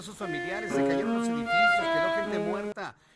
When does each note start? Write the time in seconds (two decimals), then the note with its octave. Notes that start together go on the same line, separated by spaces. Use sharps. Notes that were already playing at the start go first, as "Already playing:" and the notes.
0.21 F4
0.68 C#3
1.02 A#3
1.47 F5
1.82 E4
2.26 G#3